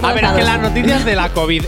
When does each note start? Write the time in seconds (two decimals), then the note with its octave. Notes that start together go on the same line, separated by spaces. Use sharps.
0.22 D#2